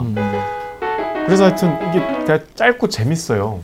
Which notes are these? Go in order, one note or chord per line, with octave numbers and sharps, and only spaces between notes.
G#4 B4
G#4 B4
F#4 A4
E4 G#4
D#4 F#4
D#4 F#4
E4 G#4
E4 G#4
E4 G#4
C#4 E4
C#4
B3 D#4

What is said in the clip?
음. 그래서 하여튼 이게 다 짧고 재밌어요.